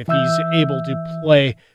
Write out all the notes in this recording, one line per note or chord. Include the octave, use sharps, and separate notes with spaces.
E3 E5 E6 G6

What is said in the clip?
If he's able to play,